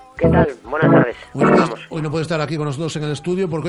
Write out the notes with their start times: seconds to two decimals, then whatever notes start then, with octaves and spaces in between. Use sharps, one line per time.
0.23 E2 C3 E3 A3
0.82 C#3 E3 A3 C#4 E4
1.41 G3 A#3 D#4 F#4 A4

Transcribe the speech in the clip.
¿Qué tal? Buenas tardes. Hoy no, ¿Cómo puede, hoy no puede estar aquí con nosotros en el estudio porque